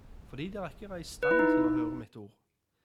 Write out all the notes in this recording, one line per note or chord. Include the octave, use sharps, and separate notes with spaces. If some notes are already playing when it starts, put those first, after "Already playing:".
B4
E4
D#4